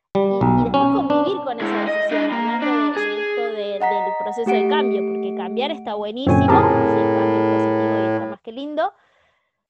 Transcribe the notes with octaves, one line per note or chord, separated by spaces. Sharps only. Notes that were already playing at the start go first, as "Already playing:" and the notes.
G3
B1
C#4
D4
G#3 E4
D#5
D4 D#5
A#3
D4
G#4
D#5 F#5 A#5 B6
A3 G4 F#5 D7
F#2 A#2 D3 C4 C#5 G#5
A2 C4 G4 G#4 A#4 A5